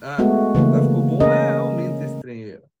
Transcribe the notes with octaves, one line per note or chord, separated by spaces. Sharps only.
G#3 A3 B3 F#4
C#3 E3 A3 A#3
C#4 G#4 A#4 D#5